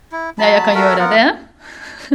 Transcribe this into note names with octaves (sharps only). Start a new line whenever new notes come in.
E4
F#3 A5 B5
F#4 A4 A#4 E5
B3 F4 A#4 F#5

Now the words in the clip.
när jag kan göra det,